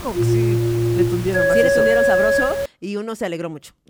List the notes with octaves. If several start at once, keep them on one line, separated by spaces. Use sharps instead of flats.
A#2
C#5